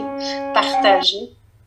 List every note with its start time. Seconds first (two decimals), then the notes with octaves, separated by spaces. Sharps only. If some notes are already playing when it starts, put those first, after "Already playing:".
Already playing: C#4
0.73 G5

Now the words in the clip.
partagées.